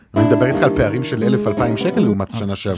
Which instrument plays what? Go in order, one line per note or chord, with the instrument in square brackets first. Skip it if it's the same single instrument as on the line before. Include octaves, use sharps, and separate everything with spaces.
[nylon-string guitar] C3 D4 E4
D#3 G3 A#3
D#3
G#3
E4
C3 C#4 D#4
B3 C#4
F3 G#3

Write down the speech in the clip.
אני מדבר איתך על פערים של 1,000-2,000 שקל לעומת השנה שעברה.